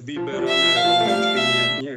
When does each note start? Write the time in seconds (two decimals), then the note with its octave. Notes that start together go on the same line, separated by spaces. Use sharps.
0.16 F3
0.33 G3
0.39 F3
0.47 E5
0.62 F3
0.76 F5
0.85 F3
1.00 A3
1.07 G3 F5
1.36 E5